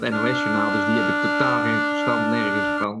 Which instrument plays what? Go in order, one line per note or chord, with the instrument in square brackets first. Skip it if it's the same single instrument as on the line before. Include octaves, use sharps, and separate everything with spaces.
[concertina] D4 F6